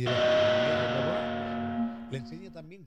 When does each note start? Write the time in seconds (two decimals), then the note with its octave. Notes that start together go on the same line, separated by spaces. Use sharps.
0.07 A#3 F#4 D5 D#5